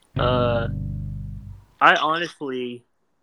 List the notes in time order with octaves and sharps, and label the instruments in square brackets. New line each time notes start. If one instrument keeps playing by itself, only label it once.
[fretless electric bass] G1 B2 D3 C4